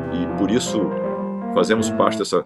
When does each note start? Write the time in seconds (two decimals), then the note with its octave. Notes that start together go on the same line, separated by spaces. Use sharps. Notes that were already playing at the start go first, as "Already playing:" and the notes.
Already playing: E2 C3
0.29 F3
0.66 G3 C5
0.79 A#4
0.91 C5
1.04 G3
1.41 A#3
1.78 A2